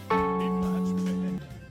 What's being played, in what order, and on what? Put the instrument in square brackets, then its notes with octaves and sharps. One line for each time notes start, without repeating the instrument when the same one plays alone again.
[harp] F#3 C#4 [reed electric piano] A4 C#6